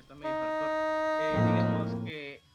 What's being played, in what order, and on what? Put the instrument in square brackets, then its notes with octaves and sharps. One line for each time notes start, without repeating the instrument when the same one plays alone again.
[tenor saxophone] D#4
[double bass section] F2 A2 A#3